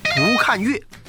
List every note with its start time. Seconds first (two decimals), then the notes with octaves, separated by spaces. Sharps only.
0.06 D#5
0.12 F5
0.18 D#5